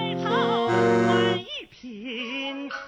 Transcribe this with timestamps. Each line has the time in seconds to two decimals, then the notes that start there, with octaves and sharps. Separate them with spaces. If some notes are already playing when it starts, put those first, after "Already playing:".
Already playing: C3 F3
0.29 A#3
0.69 A#2 F#3